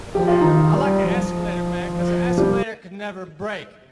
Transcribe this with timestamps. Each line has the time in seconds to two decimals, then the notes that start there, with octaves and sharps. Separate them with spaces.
0.15 F3 G4
0.28 F4
0.41 D#3 D#4
0.54 F4
0.74 G3
1.04 F3
1.93 F3
2.38 G3